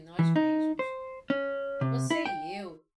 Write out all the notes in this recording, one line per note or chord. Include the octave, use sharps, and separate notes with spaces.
E3
D#4
C5
C#4
C3
E4
G5